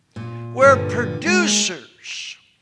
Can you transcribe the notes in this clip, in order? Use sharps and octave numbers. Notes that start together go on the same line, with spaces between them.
A#2
G2 A#2 D3
G#3 A#3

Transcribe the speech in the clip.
where producers,